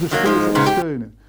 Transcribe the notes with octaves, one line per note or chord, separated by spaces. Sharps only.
D#3 F#3 A#3
G#2 F3 G#3
A#2 C#3 B3
G4